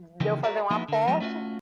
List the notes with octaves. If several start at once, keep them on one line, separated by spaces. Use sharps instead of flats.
C#3 E3 F3 A#3 D#4 G4
F#4 G#4 A#4 D5 E5
F3 A#3 B3 D#4 E4 F#4
D3 A#4
F3 G3 G#3 B3 G4
A3 C#4 F4 F#4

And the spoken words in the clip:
de eu fazer um aporte,